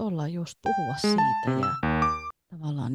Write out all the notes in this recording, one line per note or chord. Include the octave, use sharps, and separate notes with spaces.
G5
G#3
A5
C3
E6
D#2
D6